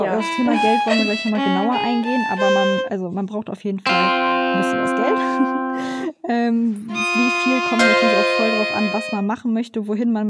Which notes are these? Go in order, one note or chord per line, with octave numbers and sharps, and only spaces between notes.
E4
G#5
E5
C#4
G#4
A5
C5
C4 F4
F4 D#6
C5 D#5 F5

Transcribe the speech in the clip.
auf das Thema Geld wollen wir gleich nochmal genauer eingehen, aber man, also man braucht auf jeden Fall ein bisschen was Geld. ähm, wie viel kommt natürlich auch voll drauf an, was man machen möchte, wohin man